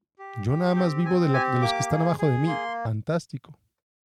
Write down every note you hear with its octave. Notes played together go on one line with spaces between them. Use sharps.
G4
G4
C4 G5
C4 G#5
G4 G#5
A#3 D6
G#4
G#4
A#3 C6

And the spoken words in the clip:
yo nada más vivo de, de los que están abajo de mí. Fantástico.